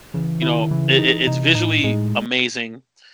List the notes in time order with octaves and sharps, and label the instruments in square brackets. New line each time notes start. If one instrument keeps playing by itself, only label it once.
[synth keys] C#3 [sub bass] E3
[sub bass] D#3 [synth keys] E4
[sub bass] C#3 [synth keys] E3
[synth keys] D#4
[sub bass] C3 [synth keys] D#4
[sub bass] A2 [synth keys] D#4
[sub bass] A2 [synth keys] G#3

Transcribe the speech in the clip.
You know, it, it's visually amazing,